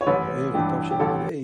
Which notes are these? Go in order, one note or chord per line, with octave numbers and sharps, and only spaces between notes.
C#5
A1 B4
G2 E3 G3 G4
G4
A1 A4